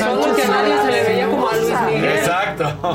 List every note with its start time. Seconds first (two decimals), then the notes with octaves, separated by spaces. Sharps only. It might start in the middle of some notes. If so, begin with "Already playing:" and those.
Already playing: D#5 F5
0.19 G#4 F5 G5
0.48 F#5 G#5
0.78 F#5 G#5
1.06 E5 F#5
1.36 G4
1.94 G#4 E5 F#5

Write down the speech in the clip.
Solo que a nadie se le veía como a Luis. Miguel. Exacto.